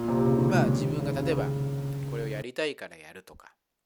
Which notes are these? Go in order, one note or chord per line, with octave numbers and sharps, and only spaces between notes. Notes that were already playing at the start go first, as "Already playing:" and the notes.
Already playing: A#2
C3
C#3
D#3
G#3
D#3
C#3
C#3